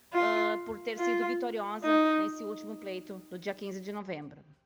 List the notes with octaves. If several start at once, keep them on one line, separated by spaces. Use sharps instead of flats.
F4
F4
D#4